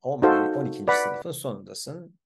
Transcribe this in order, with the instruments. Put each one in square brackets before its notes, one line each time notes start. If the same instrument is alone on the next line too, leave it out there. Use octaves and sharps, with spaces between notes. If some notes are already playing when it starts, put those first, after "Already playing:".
[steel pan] D#4 F#4 A4 C5 F5
B4 D5 F#5 B5